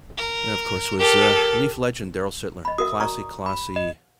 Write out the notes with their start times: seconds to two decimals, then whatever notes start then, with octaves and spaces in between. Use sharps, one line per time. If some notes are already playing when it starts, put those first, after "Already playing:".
0.17 A#4
0.99 G4 A4 A#4
2.65 D#5 B5
2.78 F#4 A#4 E5 D#6
3.00 D5 A#5 C#6
3.46 B5
3.76 D#5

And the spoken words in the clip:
That, of course, was uh, Leaf legend Daryl Sittler. Classy, classy